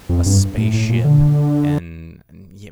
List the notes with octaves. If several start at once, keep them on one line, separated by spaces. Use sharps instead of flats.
F2
G2
A2
A2
A#2
D3